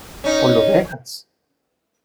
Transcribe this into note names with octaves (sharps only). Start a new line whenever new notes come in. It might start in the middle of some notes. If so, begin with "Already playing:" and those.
C#4 D#4